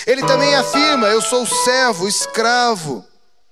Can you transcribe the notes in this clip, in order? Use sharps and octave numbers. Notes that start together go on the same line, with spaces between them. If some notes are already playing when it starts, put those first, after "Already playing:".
D#3 G#3 B4 D5
A3 G#4 E5
B4
C#5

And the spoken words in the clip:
Ele também afirma: Eu sou servo, escravo.